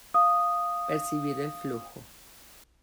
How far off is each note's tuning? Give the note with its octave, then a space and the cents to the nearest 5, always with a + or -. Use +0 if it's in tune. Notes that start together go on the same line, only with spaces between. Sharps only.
F5 +0 D#6 -5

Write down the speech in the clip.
Percibir el flujo.